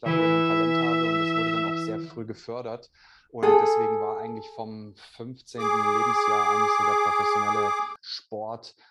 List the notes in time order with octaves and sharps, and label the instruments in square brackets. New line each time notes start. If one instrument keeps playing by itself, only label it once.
[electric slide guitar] E3 B4 [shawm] E5
[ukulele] G#4 A4
[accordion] G#4 D6